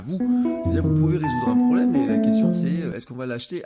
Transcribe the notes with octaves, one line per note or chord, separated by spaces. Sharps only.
B3
E4
F2
D#3
A5
B3
C#4
A3
F3